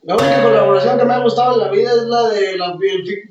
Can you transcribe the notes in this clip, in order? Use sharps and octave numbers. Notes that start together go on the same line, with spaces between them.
C#3 C#4 C#5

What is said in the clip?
La única colaboración que me ha gustado en la vida es la de la, el,